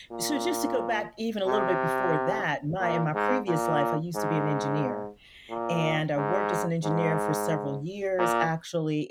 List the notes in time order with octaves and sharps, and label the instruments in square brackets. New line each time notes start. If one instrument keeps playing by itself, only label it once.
[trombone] A#2
C3
A#2
G#2
A#2
G#2
A#2
G#2
G#2
A#2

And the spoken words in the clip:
so just to go back even a little bit before that, my in my previous life, I used to be an engineer, and I worked as an engineer for several years, actually.